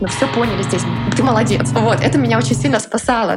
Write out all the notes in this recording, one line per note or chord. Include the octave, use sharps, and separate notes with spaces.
A#2 C#3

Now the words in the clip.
Мы все поняли здесь. Ты молодец. Вот. Это меня очень сильно спасало.